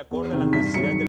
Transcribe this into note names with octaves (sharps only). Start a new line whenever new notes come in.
E2
C3 D#3
G2 B6
D#3 F#3 C#7